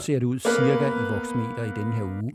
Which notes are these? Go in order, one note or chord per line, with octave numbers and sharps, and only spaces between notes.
A#3 B3 B4